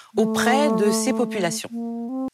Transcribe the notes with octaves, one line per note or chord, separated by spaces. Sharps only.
A3
A#3
C4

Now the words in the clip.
auprès de ces populations.